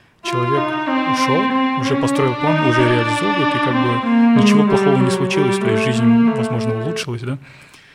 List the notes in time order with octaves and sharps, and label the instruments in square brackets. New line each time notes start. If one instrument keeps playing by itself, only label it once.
[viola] F4
D#4
C4
C4
C#4
D4
D#4
D4
C4
A#3
G#3
G3
F#3
G3
A3
A#3
A3
A3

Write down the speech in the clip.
Человек ушел, уже построил план, уже реализовывает, и как бы ничего плохого не случилось, то есть жизнь, возможно, улучшилась, да?